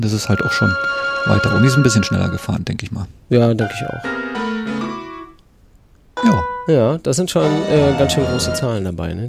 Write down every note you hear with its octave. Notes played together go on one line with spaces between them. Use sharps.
C#5 F6
F5 G5 F#6
C3 A#3 B3 G#4 F6 A#6
A3 A#4 F#5 B5
C#3 A3 B3
E4 F#4 D6
B4
E3 G3 D#5 F#5 A5
F1 E2 A#3
C2 B2 D3 F6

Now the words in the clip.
Das ist halt auch schon weiter um. Die sind ein bisschen schneller gefahren, denke ich mal. Ja, denke ich auch. Ja, Ja, da sind schon äh, ganz schön große Zahlen dabei, ne?